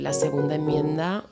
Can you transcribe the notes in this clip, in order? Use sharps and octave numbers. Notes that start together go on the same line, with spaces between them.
C#3 F#3 A#3 C#5
C5
C#3 F#3 A#3 B4
C#3 F#3 A#3 A4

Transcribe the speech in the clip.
la segunda enmienda